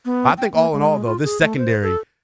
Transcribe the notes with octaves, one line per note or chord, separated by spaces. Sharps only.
B3
G5
A#3
G#3
F4
G#4
A3
C5
A4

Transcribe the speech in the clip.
I think all in all, though, this secondary,